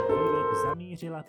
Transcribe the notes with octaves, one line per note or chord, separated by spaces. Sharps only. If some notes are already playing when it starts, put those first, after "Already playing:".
Already playing: A#4 C5
A4